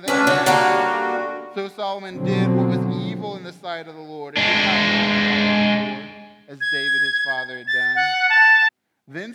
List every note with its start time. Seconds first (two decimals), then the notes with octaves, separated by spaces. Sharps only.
0.08 D2 F3 C#4 D4 B4
0.27 D3 D4 F#4 C#5
0.46 D#2 D3 G3 A#3 F#4 F5 F#5
2.14 B2 D3 F3 F#3 C4
4.37 G#3 D4
6.61 G#6
7.67 A6
7.95 F#5
8.30 A5